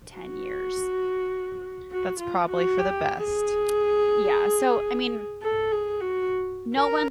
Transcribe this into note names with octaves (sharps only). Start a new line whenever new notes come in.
F#4
F#4
F4
F#4
G4
G#4
A4
G#4
F#4
A#4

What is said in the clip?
10 years. That's probably for the best. Yeah. So, I mean, no one